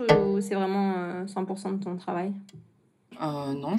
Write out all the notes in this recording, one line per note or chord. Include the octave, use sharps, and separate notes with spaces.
D3 D#3 D4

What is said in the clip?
ou c'est vraiment 100% de ton travail? Non,